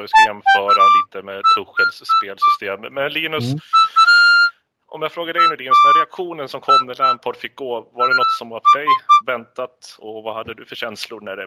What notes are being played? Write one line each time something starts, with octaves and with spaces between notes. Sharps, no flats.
A5
G5
E6
D6
E6
F6
E6
D6
E6
E6
F6
E6
D6
E6
E6
E6
F6
E6
D6
C6
D6